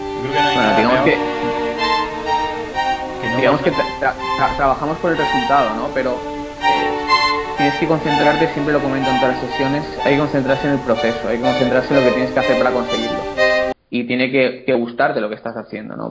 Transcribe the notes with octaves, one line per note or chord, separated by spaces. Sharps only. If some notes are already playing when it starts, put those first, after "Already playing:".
Already playing: D4 G4
F#5 A5
A#3 D4 F#4
A#3 D#4 A4 A5 C6
G5 A#5
C4 D#4 F#4 G5 A#5
G5 A#5
C4 G4 A5 C6
A5 C6
A#3 F#4 A4
G5 A#5
D4 A4
D4 F#4 A4 G5 A#5
A5 C6
A#3 D4 A4 G5 A#5
F#5 A5
A3 D#4 F#4
G5 A#5
A#3 D#4 G4 G5 A#5
F#5 A5
A#3 F#4 A4 F#5 A5
D5 F#5
C4 D#4 A4 D5 F#5
C5 D#5
D4 G4 C5 D#5
D5
C4 G4 C5 D#5